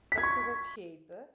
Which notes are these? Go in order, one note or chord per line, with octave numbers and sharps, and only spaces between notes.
B6
G#6
C#6